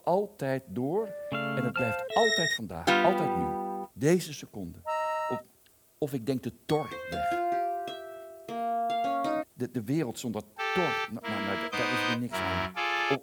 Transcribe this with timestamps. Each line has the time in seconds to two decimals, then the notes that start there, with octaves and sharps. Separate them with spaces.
0.97 D5
1.32 C#3 A3 F5
1.76 C5 F5 A5 F6
2.10 A4 E5 A#6
2.87 G3 B3 F4 G4
4.86 D#5 A#5 E6
6.69 C#6
6.91 C5
7.12 F5
7.31 F4
7.52 G4
7.87 E5
8.48 A#3
8.90 F5
9.04 C#4
9.24 D#4
10.58 G4 A4
11.23 A#3 E4
11.72 B3 D#4 C5 D#5 D6 G6
12.32 F#2 E4 A#4
12.76 F4 G#4 A4 D5